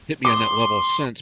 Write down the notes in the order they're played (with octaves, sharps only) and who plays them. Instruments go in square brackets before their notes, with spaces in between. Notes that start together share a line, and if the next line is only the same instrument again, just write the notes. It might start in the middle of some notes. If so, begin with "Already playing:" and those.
[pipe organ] C6 [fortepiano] D6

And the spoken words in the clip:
hit me on that level since.